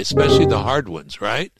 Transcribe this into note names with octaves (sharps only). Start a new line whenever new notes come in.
F#1
G#4
F#1 G4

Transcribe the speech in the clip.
Especially the hard ones, right?